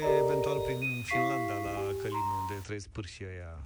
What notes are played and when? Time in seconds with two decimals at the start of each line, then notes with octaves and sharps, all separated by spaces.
0.02 G4 A4 A#4 D5 D#5 A#5
0.82 D#7
1.09 E4 G4 F5 C#6 B6 C7
1.76 G4 G#5
2.12 A#5 C6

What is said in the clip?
eventual prin Finlanda la Călin, unde trăiesc pârșii ăia.